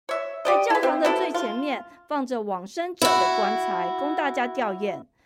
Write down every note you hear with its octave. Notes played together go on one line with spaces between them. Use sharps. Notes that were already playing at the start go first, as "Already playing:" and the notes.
C#5 E5
G4 D5 D#5
E4 B4
C4
B2 E4 A4
F4
E4 F#4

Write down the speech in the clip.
在教堂的最前面放着往生者的棺材，供大家吊唁。